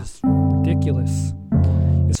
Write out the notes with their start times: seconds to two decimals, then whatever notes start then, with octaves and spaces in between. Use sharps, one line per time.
0.24 F#2 D3 G3 C4
1.52 F2 C#3 F3 A3